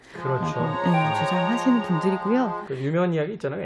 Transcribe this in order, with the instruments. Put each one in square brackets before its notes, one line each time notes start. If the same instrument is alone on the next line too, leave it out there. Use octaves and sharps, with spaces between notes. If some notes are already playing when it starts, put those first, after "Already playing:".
[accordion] F3 G#3
[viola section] C#5 A#5
[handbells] G5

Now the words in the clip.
그렇죠. 예, 어. 주장하시는 분들이고요. 그 유명한 이야기 있잖아요.